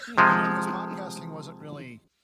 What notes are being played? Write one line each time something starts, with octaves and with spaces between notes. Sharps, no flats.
C3 F3 G#3